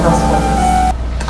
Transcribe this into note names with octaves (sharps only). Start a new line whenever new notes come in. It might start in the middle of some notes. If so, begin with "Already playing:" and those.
Already playing: D3 F3 A3
G5
G5
F#5